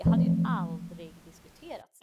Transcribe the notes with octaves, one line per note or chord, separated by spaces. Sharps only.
E3 F3 A3 C4